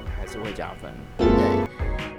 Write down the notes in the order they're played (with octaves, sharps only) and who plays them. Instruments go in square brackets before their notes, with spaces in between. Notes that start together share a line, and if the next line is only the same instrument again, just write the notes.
[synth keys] F#2 F4 A6 [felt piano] G#3 C4 [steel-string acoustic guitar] A#3 E4 [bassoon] A4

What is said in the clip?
还是会加分。对。